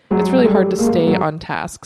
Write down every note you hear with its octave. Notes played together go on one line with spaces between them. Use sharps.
F#3 G#3
G3 A3
G#3 A#3
F#3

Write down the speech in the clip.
it's really hard to stay on task.